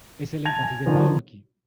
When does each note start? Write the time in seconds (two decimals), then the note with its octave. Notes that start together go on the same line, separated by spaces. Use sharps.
0.45 A5 G#6 A#6 F7
0.63 G#5
0.86 D3 D#3 F3